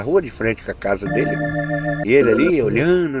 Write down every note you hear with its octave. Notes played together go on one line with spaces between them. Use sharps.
D#3 D4 D5 F5 A6
A3 E4 F#4 B4 C5 F6
C#3 F4 A#4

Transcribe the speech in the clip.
rua, de frente com a casa dele, e ele ali olhando,